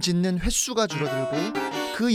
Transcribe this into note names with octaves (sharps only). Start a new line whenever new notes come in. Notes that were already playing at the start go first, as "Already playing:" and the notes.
D#3 G#3
F#4 E5
A3 C4 D4 F4
G#2 C#4 G4 G5 A5
A#3 D4 F#4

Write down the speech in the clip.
짓는 횟수가 줄어들고 그